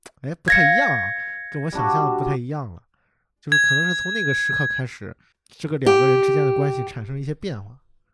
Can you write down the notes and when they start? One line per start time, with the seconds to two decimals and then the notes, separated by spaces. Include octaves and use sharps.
0.48 F5 G#6 A#6 C#7
1.72 G3 D4 F#4
3.52 G#6
5.86 G4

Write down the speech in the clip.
哎不太一样啊，跟我想象的不太一样了，就是可能是从那个时刻开始，这个两个人之间的关系产生一些变化。